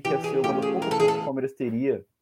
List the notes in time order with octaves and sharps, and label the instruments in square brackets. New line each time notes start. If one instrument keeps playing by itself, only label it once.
[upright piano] E3 [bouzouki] G4
[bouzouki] G#4
[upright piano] A3 C#4 F4 [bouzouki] G4
[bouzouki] G#4
[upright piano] E3 [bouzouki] A#4
[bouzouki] A4
G#4
A4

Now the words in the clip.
que ia ser uma das poucas chances que o Palmeiras teria